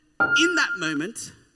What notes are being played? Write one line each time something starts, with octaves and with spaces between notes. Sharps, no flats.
F6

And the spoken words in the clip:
In that moment,